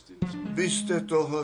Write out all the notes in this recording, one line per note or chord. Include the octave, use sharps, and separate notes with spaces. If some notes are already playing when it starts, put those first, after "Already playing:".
F3
D4
G#3